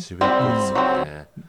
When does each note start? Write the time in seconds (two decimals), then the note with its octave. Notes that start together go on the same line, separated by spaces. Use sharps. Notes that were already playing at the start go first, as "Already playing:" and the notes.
0.21 G3 C4
0.75 F#3 C4